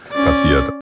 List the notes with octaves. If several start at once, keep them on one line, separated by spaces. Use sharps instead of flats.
C#4 D5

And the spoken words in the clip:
passiert.